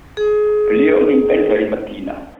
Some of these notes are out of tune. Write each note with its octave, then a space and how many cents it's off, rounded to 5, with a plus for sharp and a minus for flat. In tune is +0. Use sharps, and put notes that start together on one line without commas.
G#4 +25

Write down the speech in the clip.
Beliau mimpin dari Medina.